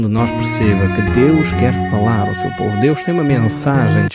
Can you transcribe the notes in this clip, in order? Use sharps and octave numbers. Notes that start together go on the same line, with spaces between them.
A#2 D#4
F#2 F4
F2 G#4
F#2 F#4
D3
D#3 F4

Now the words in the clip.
de nós perceba que Deus quer falar ao seu povo. Deus tem uma mensagem de